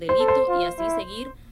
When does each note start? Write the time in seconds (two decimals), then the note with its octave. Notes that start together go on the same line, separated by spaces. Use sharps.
0.09 C5
0.19 A4
0.28 C5
0.48 F4
0.78 E4